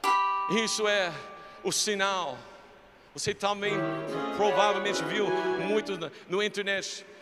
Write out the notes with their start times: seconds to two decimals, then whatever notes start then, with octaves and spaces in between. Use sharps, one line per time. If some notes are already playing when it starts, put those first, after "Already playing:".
0.04 G4 B5
3.65 D#3 E4 G4 C#5
4.08 A3 C4 C#4 F4 G#4 D#5
4.40 F4 G#4 C#5 D5 F#5 B5
4.84 E3 C4 C#4 F#4 B4 D#5
5.21 E3 F#3 F#4 G4 B4 G#5
5.57 D4